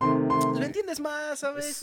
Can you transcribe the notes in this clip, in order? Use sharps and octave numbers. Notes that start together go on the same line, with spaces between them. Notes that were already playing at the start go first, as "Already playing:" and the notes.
C3 D#3 A3 C6
C3 D#3 A3 C6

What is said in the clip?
Lo entiendes más, ¿sabes?